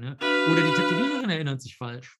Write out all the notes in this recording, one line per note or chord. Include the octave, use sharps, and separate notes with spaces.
D4 F#4 B4 E5 F5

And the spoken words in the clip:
Ne? Oder die Tätowiererin erinnert sich falsch.